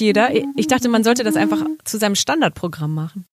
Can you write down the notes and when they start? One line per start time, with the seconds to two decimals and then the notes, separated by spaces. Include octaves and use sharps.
0.09 C#4
0.25 C#4
0.32 D#4
0.40 C#4
0.54 C#4
0.59 D#4
0.69 C#4
0.80 B3
0.92 B3
1.06 A#3
1.13 B3
1.25 D#4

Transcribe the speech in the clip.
jeder? Ich dachte, man sollte das einfach zu seinem Standardprogramm machen.